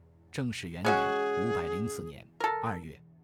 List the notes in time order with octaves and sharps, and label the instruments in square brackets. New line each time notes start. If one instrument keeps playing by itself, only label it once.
[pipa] G#3 C#4 F#4 [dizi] G#4
[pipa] A4 A#4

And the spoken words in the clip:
正始元年（五百零四年）二月，